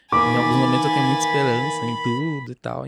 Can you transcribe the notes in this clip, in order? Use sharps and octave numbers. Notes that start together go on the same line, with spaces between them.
D#3 E3 A#3 G#5 B5 D6 A6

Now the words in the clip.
em alguns momentos eu tenho muita esperança em tudo e tal.